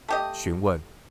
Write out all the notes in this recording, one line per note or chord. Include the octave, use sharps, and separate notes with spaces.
A3 G4 D#5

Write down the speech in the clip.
询问